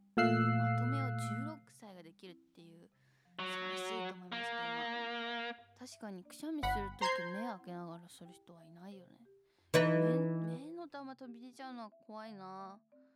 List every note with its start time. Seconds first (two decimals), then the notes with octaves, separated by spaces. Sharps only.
0.17 A#2 A3 F5 E6 F#6 C7
3.39 F#3
4.32 A#3
6.63 G1 F#5 B5
7.01 C5 A#5 C6 G6 G#6 C7
9.74 E3 D#4 B4